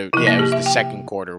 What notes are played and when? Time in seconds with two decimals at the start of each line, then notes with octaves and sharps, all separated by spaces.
0.13 C3 F3 E4
0.27 A#3
0.39 G4
0.52 E5
0.66 G5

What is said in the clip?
it, yeah, it was the second quarter